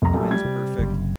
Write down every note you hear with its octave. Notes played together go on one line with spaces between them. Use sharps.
F1 C2 F2 A#3 A#5
A#1 F#3 G3 A3
G3 G#6
C3
F#1 C3